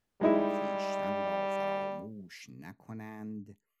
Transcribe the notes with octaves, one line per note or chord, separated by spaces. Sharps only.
G3 G#3 D#4 E4